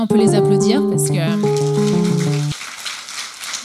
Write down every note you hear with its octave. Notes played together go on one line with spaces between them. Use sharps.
G#3 G#4
G4
D3 F4
G4
D3
G#3
G#3
D3
D3
G#3
D3 G#4
D3
G#3
F3
D3
D3